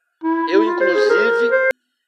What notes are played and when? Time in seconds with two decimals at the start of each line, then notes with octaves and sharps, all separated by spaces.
0.23 E4
0.66 F4
0.80 C5
0.95 G#4
1.05 G#4
1.09 A#4
1.51 C5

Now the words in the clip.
Eu, inclusive,